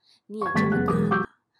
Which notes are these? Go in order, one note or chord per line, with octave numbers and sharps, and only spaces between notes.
C#6 G#6
G#1 G3 A3 C#6 A6 B6
F#1 B3 G#4 F#6
E1 B1 G#3 A#4 D6 D#6
F#3 C#6 D6 E6 G6